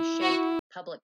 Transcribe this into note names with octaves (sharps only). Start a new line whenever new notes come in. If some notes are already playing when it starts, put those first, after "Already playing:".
Already playing: E4
F#4